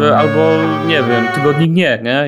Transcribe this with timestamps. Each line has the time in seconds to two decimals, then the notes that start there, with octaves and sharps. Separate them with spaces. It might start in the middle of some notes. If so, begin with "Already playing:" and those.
Already playing: A2
0.18 C#5
0.64 G4
1.09 F#4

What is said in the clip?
albo nie wiem, tygodnik nie, nie?